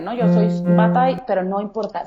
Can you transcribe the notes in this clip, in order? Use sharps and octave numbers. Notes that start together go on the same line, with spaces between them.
F3
F3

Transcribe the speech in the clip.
¿no? Yo soy bata, pero no importa.